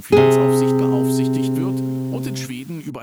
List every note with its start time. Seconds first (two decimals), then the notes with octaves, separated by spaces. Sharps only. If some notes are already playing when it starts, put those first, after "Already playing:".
0.12 C3 G#4